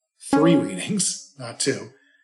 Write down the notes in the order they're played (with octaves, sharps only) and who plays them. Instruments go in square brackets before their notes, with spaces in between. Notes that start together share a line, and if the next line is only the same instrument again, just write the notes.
[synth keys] C#4